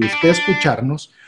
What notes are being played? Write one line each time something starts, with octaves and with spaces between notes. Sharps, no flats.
G3
D4
E4
D4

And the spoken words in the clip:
usted escucharnos,